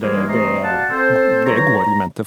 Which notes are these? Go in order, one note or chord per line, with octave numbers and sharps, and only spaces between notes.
D#2 E3 G3 G#3 A#3
C3 E3 A3 D#5 A#5 C6
F#4 D5 F5 F#5 A5
C4 A4 C5
E2 F#3 C#5 A#5
A#5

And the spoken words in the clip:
det, det, er, det, er, gode argumenter